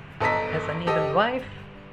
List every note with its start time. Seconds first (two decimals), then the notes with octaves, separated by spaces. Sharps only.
0.21 G1 A4 D#5 A#5 B6
0.87 G4 A4 D#5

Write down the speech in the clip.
as an evil wife,